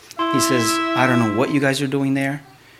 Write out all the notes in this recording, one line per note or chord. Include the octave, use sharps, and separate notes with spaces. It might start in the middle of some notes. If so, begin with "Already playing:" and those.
E4 E5 C6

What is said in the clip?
He says, I don't know what you guys are doing there,